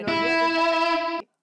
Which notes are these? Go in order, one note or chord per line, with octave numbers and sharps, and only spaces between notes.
E4